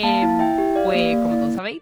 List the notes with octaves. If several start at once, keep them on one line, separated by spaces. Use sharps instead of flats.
A#3 F5 A5
E4
E4 E5 G5
G4
G4 D5 F5
A#3
A#3
E4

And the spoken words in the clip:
pues como todos sabéis,